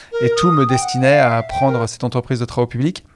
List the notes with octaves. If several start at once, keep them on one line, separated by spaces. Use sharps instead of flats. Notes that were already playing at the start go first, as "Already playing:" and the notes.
A#4
D#6
G5
F#5
F5
E5
G5
A#4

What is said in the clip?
Et tout me destinait à prendre cette entreprise de travaux publics.